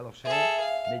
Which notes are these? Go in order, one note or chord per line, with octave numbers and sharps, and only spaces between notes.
G#4 A4 E5
F5